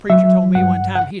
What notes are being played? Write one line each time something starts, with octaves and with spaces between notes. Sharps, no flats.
F#3 E5
G2 F#5
F#5